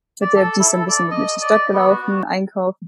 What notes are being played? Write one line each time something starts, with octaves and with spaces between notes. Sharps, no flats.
D5
A4
E4
A4
D5
D#5
D5
B3
F#4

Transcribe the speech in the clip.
Mit der, die ist so ein bisschen mit mir durch die Stadt gelaufen, einkaufen, ein